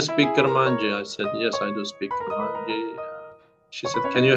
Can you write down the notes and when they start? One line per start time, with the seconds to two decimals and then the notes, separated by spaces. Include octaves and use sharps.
0.08 E4 E5
0.23 G#4 G#5
0.38 B4 B5
0.47 A#4 A#5
0.57 A#4 A#5
0.66 C#5 C#6
1.24 D#5 D#6
1.53 C#5 C#6
2.11 B4 B5
2.20 A#4 A#5
2.30 D#5 D#6
2.40 B4 B5
2.55 A#4 A#5
2.69 A#4 A#5
2.98 D#5 D#6
3.85 C#5 C#6
3.94 B4 B5
4.04 C#4 C#5
4.14 D#4 D#5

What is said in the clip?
speak Kermanji? I said, yes, I do speak Kermanji. Uh, she said, can you